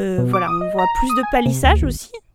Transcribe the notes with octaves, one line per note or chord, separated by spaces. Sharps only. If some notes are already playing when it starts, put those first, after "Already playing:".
B2
D6
D#6
D#5
A#5
D#6
G#5
C3
D2
G#1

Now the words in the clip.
voilà, on voit plus de palissage aussi,